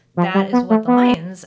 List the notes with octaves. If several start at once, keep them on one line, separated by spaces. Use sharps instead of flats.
F3
G3
B3
A3
B3